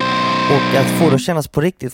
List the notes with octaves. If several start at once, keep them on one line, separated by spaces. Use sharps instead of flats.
B1 C5